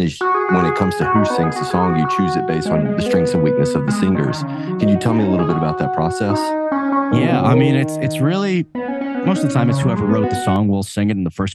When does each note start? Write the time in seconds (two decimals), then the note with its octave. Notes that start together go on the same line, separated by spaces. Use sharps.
0.21 F#4
0.35 G#4
0.49 F#4
0.62 G#4
1.02 F#4
1.16 D#4
1.30 B3
1.44 G#4
1.56 F#4
1.70 G#4
1.83 F#4
2.05 F#4
2.66 G#3
2.85 G#3
3.06 B3
3.87 G#3
4.14 D#3
4.27 D#3
4.41 C#3
4.55 D#3
4.67 F#3
4.81 D#4
4.96 F#4
5.08 D#4
5.19 C#4
5.29 D#4
5.39 G#4
5.49 F#4
6.30 D#4
6.72 C#4
6.92 C#4
7.12 D#3
7.21 B2
7.32 C#3
7.42 C#3
7.53 D#3
8.75 B3
8.88 C#4
9.01 C#4
9.15 B3
9.25 C#4
9.36 D#4
9.45 C#4
9.56 C#3
9.69 C#3
9.83 F#3
9.96 G#3
10.09 B3
10.24 F#4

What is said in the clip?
is when it comes to who sings the song, you choose it based on the strengths and weakness of the singers. Can you tell me a little bit about that process? Yeah, I mean, it's it's really most of the time it's whoever wrote the song will sing it in the first